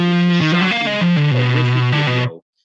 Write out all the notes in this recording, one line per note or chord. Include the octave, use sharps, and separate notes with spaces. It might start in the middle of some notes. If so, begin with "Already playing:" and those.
Already playing: F3
D#3
F3
F#3
A#3
G#3
F3
D3
B2
D3
B2